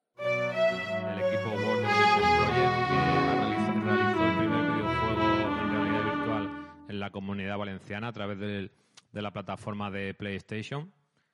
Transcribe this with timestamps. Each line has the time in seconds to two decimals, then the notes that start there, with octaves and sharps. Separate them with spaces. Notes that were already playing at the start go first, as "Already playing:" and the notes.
0.21 B2 F#3 D5
0.55 E5
0.88 G#2 F#3
1.20 C#5
1.53 A2 F#3 B4
1.87 G#4
2.19 E2 B2 G#3 G#4
2.53 F#4
2.87 E2 C#3 E3 G#3
3.52 A2 G#3 E4
3.86 F#4
4.19 F#2 E3 G#3 E4
4.52 D4
4.85 E2 B2 F#3 E4
5.19 E4
5.51 E2 D3 G#3 D4